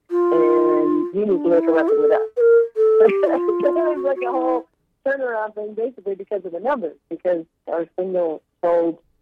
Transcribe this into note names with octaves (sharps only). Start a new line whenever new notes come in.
F4
D4
E4
A4
B4
A#4
A4
G4
E4
F4
F#4
F#4
E4